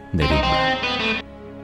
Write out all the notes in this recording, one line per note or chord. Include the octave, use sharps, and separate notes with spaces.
C4
D#4
C4
B3
A3